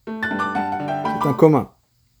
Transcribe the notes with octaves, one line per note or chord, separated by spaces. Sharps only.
A3
F#6 A6
G2
D6 F#6
G2 F#5 A5
F#5
D3
E5 G5
A3 G5 B5
B5 D6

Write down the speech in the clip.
C'est un commun.